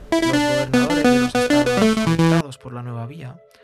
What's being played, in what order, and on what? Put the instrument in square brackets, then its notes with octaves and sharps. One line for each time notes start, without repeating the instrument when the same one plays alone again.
[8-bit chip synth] E4
E4
D4
B3
D4
B3
B3
D4
B3
G3
A3
A3
E3
E3